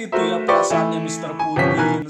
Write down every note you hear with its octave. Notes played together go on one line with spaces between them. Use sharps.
A3 F#4 A#4 C5 E5
F4 G4 B4 C5 D5 C#6
E3 A3 E4
G#5
G1 C3 F3 C#4 B6
B2 E3 A#4 G#5 F#6